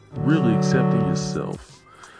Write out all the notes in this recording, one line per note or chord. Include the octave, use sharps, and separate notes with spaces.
D3 F#3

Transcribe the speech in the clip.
really accepting yourself.